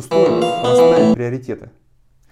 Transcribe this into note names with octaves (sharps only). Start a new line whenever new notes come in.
E3
A#1
F5
B3
E3
A2